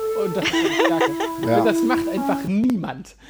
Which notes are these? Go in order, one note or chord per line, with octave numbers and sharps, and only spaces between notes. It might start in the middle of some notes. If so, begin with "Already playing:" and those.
Already playing: A4
E4
C#4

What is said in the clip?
Und das ist eine Stärke. ja. Das macht einfach niemand.